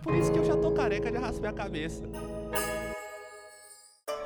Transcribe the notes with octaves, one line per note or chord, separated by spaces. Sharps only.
D#1 A1 C#3 D#5 C6